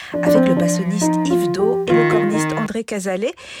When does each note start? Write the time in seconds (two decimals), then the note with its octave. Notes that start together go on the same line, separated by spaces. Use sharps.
0.13 F3 D4
0.27 D4
0.35 C4
0.57 D4
1.01 D#4
1.30 F4
1.59 G4
1.88 D#3 F4
2.10 F4
2.33 D#3 D#4